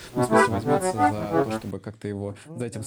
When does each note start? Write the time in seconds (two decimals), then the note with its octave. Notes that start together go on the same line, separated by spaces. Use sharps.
0.14 B2
0.30 A3 E4 G4 B4
0.47 G2
0.64 D3 G3
0.80 F#3
0.97 B3 D4
1.14 E2
1.30 C#3 E3
1.46 A2